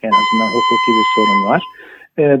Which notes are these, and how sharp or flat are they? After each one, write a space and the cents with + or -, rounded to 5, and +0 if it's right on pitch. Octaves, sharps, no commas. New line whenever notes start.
C6 -40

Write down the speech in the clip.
en azından hukuki bir sorun var. E,